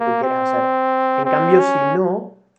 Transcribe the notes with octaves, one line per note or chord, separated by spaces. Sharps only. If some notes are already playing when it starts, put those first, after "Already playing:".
Already playing: A#3
C4
C4
C#4